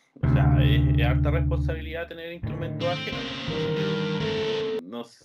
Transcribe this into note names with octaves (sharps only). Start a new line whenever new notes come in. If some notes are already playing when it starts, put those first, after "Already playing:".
D2 C3
A2 D3 D#3
C4
C#3 A#3 C4
D#3 E3 G3 A#4
G2
A3 C4 A4 A#4